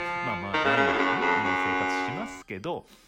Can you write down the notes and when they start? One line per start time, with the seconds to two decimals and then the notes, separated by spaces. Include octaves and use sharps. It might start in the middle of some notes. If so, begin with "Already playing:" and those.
Already playing: F3
0.54 D#3
0.65 C#3
0.76 C#3
0.87 F#2
0.93 A2
0.98 F#2
1.21 F2
1.45 F#2